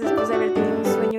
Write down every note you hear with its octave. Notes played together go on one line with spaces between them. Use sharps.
D4 E4 G4
D5
F#4
F#2 G#3 D4
G3 B3 A4